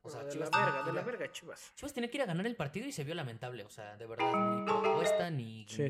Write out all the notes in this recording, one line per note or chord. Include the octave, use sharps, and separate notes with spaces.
A5 A#5 D6 D#6 F#6 G6
E4 G#4 G5 A#5
G3
G#4 A4 G#5 A5 C6 C#6
G4 A4 E5 G5 A#5
D#5 E5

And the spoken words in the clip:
O sea, de Chivas la verga, de la a- verga, Chivas. Chivas tenía que ir a ganar el partido y se vio lamentable, o sea, de verdad, ni propuesta ni, Sí.